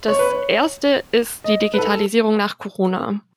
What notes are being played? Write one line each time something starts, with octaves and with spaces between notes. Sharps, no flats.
C#5
B4
C#5
D#5
B4
A4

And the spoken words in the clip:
Das erste ist die Digitalisierung nach Corona.